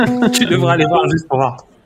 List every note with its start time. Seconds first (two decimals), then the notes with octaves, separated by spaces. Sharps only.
0.07 B3
0.53 C3
0.80 F5
0.94 F#4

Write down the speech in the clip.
tu devrais aller voir juste pour voir.